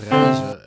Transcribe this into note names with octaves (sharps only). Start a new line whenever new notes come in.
D3 C4
C3